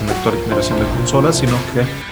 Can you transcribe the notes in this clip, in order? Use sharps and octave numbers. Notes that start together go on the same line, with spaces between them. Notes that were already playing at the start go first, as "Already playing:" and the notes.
F#3 F#4
F3 A#4
A#1 C5
A#1 C5
A#2
F3
C2
F2
C#3